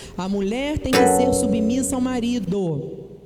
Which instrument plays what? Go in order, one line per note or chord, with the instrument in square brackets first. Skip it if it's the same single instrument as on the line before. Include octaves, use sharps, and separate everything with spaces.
[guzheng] F#2 F#3 A4 B4